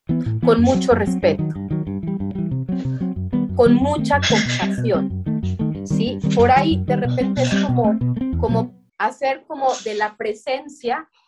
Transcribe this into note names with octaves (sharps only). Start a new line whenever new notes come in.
E3 B3
A2
E3 B3
F#2
F#3 C4
F#2
F#3 C4
G2
D#3 F#3
G2
D#3 F#3
G2
E3 G3
G2
E3 G3
C3
F#3 C4
C3
F#3 C4
F#2
D#3 G3 B3
F#2
D#3 G3 B3
F#2
D#3 A3 C4
F#2
D#3 A3 C4
B2
G3 C4
B2
G3 C4
F#2
D#3 A3
F#2
D#3 A3
G2
D#3 G3 C4
G2
D#3 G3 C4
F#2
D#3 G3
F#2
D#3 G3
B2
G3 C4
B2
G3 C4
B2
A3 C4
B2
A3
C4
E2
B2 F#3 B3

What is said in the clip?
con mucho respeto, con mucha compasión. ¿Sí? Por ahí de repente es como, como hacer como de la presencia